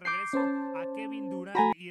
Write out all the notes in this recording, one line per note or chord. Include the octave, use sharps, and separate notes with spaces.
D6 G6 C7
C#4 C5 A5
A3 F#4 G#5 A#5 B5